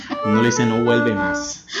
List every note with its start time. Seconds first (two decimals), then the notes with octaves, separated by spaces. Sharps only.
0.11 D5
0.23 A4
0.33 B4
0.56 A4
0.85 D4
1.15 D4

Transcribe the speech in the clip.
Uno le dice, no vuelve más.